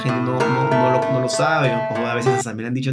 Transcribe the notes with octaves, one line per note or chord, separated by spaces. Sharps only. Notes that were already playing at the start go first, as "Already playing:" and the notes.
Already playing: A3
A2
A2 A#4
A3
A3
A3
A3
A#2
A#2 G4